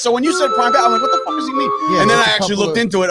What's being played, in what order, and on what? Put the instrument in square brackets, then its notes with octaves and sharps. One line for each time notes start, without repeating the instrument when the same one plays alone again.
[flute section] F#4 E6
F6
E6
A4 C5
F#4
A4 C5
D#4 D6
C6
G#4 C5 C#6
D6
D#4 C#6
G#4 C5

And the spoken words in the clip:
So when you said prime, I'm like, what the fuck does he mean? Yeah, and then I actually looked of- into it.